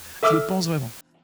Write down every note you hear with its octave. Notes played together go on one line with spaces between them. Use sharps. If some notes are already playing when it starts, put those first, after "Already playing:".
A4 E5 D6 E6 F6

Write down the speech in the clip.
je le pense vraiment.